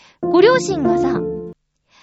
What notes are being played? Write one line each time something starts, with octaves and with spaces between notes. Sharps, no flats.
F3 F4
D3
F3
D2
D3 F4
D2
F3 A4
A3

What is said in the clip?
ご両親がさ、